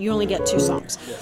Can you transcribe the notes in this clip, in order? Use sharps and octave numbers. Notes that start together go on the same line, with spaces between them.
D2
B4 C#5
C#3 F3